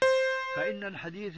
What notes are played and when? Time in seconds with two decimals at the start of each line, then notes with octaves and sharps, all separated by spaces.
0.02 C5